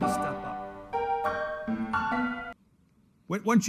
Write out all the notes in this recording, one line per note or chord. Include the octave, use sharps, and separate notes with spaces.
G2 D4 F#5 D6
A#4 G5
D#5 C#6 G6
A2
A5 C#6 F6 F#6
B3 F5 B6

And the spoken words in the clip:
to step up. Once